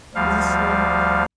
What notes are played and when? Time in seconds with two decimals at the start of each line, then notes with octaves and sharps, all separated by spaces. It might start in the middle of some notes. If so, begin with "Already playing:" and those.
0.15 D2 F3 G3 F5